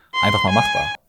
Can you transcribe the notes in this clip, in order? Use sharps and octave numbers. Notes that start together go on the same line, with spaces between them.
C6
G#5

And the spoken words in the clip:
einfach mal machbar.